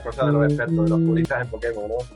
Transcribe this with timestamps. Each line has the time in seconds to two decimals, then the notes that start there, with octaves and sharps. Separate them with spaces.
0.22 D3
0.67 E3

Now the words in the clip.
cosas de los expertos, de los puristas en Pokémon, ¿no?